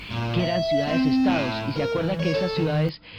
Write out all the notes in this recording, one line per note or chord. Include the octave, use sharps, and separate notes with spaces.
A#2
E5
C4
A2
A#4
E3
C#5
A4
D#3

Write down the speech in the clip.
que eran ciudades-estados. Y se acuerda que esas ciudades